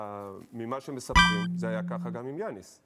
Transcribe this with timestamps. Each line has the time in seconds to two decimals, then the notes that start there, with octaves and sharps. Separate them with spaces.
1.16 F3 B5 D6 G6